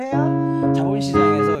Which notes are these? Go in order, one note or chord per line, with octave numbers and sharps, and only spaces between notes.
C#3 E4
C#3
G#2 G#4
G#4